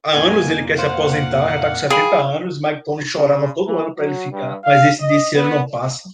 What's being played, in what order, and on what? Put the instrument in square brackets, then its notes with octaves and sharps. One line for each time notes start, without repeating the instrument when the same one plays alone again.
[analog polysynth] F2 A#2 A#3 [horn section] B3 D#5 G#5
[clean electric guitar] C5 [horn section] F5 F#5
[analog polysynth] F4 [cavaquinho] G#4 [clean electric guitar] F5 G5 B5
[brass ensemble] C#3
E3
F#3
G2
F5
D#5
B3